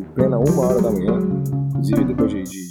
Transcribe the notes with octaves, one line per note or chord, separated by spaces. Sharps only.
C#3 F#3 G#3
D2
F3 G3
D2 F#3
G3
F#3 G#3
D2
D2 F#3 G#3
C#3
C#3
C#3
D4
E1 B3 C#4
E1 C4 D4